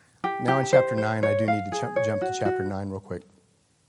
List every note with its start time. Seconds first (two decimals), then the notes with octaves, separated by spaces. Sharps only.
0.24 G4
0.48 G4
0.73 C5
0.98 C5
1.23 C#5
1.48 F5
1.72 G#4
1.96 C#5
2.21 F#4
2.45 F#4